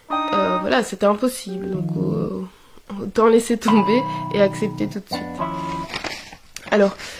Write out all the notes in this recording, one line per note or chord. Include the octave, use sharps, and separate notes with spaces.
D4 D#4 G5 D#6
G4
D#3 F3
B1 D#3 F#3 E5 A#5 B5
F2 B3 D4
D#2 F3 C#4 E4 E5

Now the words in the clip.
euh, voilà, c'est impossible. Donc autant laisser tomber et accepter tout de suite. Alors,